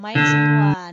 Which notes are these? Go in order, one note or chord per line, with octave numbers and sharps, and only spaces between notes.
D3